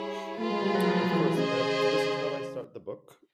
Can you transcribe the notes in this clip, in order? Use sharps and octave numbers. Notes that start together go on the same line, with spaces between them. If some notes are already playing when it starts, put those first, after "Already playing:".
Already playing: G3 E4 G#4 C#5
A3 F4 G#4 B4
G#3
G3
F#3
F3
E3
C#3 G#4 C5 D#5